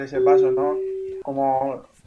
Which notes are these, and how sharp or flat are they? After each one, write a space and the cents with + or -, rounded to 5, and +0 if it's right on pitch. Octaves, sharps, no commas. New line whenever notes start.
G4 -45